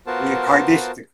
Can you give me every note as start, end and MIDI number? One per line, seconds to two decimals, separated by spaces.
0.07 0.91 59
0.07 0.91 65
0.07 0.91 66
0.07 0.91 70
0.07 0.91 72
0.07 0.91 81